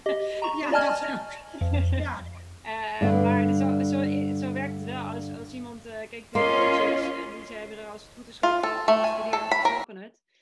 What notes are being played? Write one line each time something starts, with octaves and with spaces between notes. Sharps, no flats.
G4 D#5
A#5 C#6
D5 D#5 G#5 A5 F6 G#6
F2
G2 D3 B3
A#3 C#4 F4 D#5 C6
F4
A4
A3
G#5
A4
B5
A#4